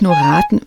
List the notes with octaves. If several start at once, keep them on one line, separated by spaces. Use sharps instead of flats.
G#5
A#5
G#5